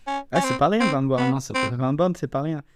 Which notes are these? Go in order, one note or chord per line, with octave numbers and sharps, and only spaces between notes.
C#4
C#4
C4
C4
B3
C4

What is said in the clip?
Ouais, c'est pas rien, 20 Ah bornes. non, ça peut- 20 bornes, c'est pas rien.